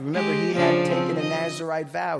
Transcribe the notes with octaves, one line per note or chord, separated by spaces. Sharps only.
G#3 G4
C#3 F3 D4
C4
D#5